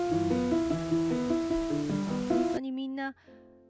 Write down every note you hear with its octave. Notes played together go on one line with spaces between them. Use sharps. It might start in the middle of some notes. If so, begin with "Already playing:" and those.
Already playing: F4
E3
B3
E4
E3 E4
E3
B3
E4
E4
D3
G3
B3
E4 F4